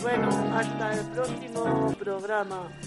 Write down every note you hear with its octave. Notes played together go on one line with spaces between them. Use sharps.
C#3 G#3 B3 F#4 A4
G#4 B4
E4 G#4
E4
E4
E2 C#3 E3 B3 F#4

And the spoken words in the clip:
Bueno, hasta el próximo programa